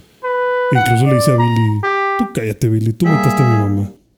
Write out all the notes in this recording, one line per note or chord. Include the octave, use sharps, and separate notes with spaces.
B4
F#5
D5
A#5
G4
G3 A#3 G#4 E5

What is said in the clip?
Incluso le dice a Billy: Tú cállate, Billy, tú mataste a mi mamá.